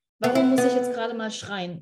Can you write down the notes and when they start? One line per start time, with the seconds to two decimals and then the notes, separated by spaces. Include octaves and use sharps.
0.24 B3
0.35 E4
0.58 B3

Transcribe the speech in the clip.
Warum muss ich jetzt gerade mal schreien?